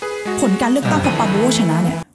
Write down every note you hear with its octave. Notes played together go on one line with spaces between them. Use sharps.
G#4 B4
G#3 F#4
C3 G3
F2 D3 E3 D#7
A3